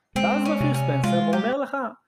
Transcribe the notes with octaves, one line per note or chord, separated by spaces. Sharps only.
G#3 C4
C#4
C3
C#4
G#3 F4
G4